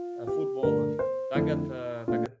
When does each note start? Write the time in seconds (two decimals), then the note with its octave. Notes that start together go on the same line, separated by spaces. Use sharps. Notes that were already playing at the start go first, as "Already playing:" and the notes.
Already playing: F4
0.27 G4
0.63 G2 D3 A3 A#4
0.99 C5
1.35 F2 D3 A3 D4 E4
2.08 A#2 A3 D4 F4